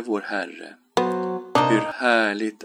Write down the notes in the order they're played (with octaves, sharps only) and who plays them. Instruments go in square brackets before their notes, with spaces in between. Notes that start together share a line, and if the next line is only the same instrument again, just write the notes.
[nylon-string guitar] F#3 F#4 C5 [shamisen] B3
[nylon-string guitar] C3 A5 [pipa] A#3 D#4 [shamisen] D4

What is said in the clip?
vår Herre, hur härligt